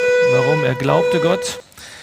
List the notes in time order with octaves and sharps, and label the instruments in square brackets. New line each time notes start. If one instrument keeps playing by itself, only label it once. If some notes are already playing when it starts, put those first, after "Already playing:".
Already playing: [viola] B4
B4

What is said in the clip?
Warum? Er glaubte Gott.